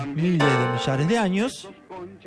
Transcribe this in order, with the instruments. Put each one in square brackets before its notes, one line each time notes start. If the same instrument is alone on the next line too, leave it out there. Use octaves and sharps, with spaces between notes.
[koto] A3 A#3 C4 F4 D5 F#5